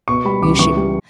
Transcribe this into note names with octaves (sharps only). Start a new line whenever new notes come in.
B2 C#6
G3 B5
C#2 D6
E3 C#6
G3